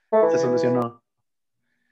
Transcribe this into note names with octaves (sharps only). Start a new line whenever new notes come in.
A3
E3